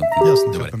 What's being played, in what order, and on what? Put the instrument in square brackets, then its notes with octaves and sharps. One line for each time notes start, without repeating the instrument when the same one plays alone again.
[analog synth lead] E5
A#5
G4